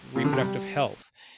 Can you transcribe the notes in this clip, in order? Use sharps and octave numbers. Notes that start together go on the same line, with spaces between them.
A#2
D3
C3
G3